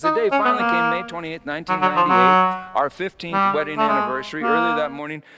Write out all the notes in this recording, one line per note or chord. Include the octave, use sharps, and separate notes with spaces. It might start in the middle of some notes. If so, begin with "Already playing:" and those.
D#4
C#4
B3
A#3
F#3
F#3
F3
F#3
G3
A3
G#3
A#3